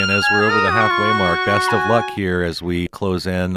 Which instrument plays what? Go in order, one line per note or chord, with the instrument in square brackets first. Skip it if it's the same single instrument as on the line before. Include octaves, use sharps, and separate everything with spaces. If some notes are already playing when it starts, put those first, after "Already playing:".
Already playing: [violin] F6
[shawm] G#5
G#4
[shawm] A#4 [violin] D#6
[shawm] F#4
[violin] C#6
[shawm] F4
F#4
[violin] G#5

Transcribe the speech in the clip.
And as we're over the halfway mark, best of luck here as we close in